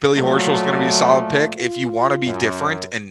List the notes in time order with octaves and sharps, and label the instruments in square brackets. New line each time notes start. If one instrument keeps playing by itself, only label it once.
[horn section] A#2 F3 A3 [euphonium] F#3
[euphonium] F4
[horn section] F#2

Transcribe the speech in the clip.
Billy Horschel is going to be a solid pick. If you want to be different and